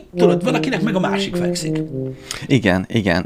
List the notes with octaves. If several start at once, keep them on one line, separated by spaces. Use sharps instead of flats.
F3
D#3
D#3
G3
F3
D#3
C3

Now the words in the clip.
tudod, van, akinek meg a másik fekszik. Igen, igen.